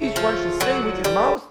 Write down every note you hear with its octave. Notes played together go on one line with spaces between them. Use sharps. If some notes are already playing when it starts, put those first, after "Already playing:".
Already playing: C#3 A3
F3 F4
D3 F3 F#3 F#4
G3 G4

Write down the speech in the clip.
each one shall say with his mouth